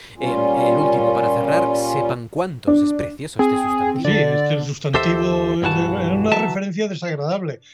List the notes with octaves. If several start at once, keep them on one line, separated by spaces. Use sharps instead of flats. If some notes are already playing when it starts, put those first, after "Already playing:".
A#2 G3 C#4 F4
D4
C4 G#4
D3 D5
D#2 G4 A4 C5 E5
B1 G2 E3 F#4 A5
E3 F#3 E5 A5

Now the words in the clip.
Eh, el último, para cerrar, sepan cuántos. Es precioso este sustantivo. Sí, este sustantivo era una referencia desagradable.